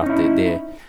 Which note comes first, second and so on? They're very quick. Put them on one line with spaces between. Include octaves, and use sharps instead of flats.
D#4 C#4 E4